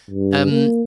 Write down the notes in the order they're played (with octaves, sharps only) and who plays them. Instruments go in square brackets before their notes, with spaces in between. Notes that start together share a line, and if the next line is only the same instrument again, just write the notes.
[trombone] G2
A#3